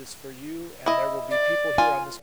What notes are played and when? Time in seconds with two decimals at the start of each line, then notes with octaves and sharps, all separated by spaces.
0.86 E4 D#5
1.31 D5
1.78 F4 G#5